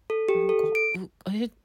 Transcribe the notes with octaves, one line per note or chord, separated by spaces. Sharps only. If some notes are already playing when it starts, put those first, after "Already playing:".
A4
G4
A4
D7